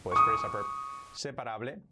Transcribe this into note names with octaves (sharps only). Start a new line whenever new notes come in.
C#6 D#6